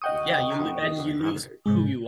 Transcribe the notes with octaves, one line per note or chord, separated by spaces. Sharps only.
D#5 F#5 G5 C#6 D#6
G#2 C3 G#3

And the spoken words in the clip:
You know, Yeah, you family and you lose who you